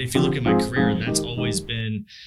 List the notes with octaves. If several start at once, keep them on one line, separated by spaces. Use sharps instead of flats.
D3 F3 C4 G4
G#2 F3 C4 F4 G#4
G#2 F3 C4 F4 G#4
D#3 G#3 D#4 G4
D#3 G#3 D#4 G4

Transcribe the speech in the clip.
If you look at my career, yeah. that's always been